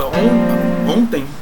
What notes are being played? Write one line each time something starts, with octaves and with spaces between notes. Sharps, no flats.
F3 G3 A#3 C4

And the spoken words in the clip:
on- ontem